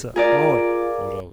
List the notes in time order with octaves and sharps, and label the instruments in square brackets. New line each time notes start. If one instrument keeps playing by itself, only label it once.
[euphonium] F4 [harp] G#4 A#4 D5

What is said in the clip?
ça. On jase.